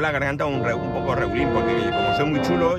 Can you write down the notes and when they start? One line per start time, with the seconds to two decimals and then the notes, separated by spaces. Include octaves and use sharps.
0.53 F#2 D3 F4
1.38 C#2 E3 A#3
1.91 A1 G#2 G3 F5
2.34 E2 G2 C#3 C4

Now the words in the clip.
la garganta un, un poco regulín porque como soy muy chulo